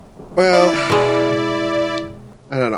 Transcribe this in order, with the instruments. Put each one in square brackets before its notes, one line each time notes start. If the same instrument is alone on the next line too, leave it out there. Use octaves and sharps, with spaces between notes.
[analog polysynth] E4 D5
[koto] B2 G#3